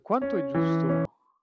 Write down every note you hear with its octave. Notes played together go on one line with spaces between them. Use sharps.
C#4
E3
C#4